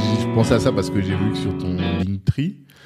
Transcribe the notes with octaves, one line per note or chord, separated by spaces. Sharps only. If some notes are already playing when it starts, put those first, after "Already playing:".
Already playing: A#2 F#3 B3 E4
E2 C#3 F#3
E2 C#3 F#3
E3 G3 A#3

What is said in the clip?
je pensais à ça parce que j'ai vu que sur ton Linktree,